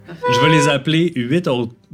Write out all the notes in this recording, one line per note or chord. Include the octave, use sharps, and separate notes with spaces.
B4